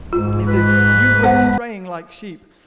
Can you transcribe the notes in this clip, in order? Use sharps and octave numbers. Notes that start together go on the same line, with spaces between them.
G#2 F4
B4
B3 C5 F#5